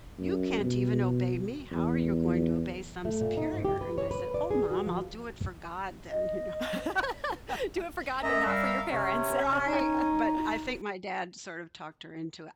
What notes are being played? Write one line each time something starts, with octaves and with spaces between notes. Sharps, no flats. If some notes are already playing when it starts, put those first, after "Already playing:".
F#2
B2
E2
A3
A#2
D#4
G#2
G4
B4
C#5
B4
D5
G#4
F#4
F3
D#5
F#2 D#5 E5 A#5
G3 A#4 E5 F5
C3 C#4
D#4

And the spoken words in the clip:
you can't even obey me. How are you going to obey some superior? And I said, Oh, mom, I'll do it for God then, you know. do it for God, but not for your parents. right. But I think my dad sort of talked her into it.